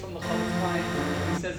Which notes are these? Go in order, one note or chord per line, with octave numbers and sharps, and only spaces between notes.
A2 F3 A#6
A#6
F#2 D3 F3 A#6